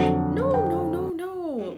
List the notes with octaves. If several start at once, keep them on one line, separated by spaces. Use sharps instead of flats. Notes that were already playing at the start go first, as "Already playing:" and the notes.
Already playing: F2 D3 F#3 F#5
G5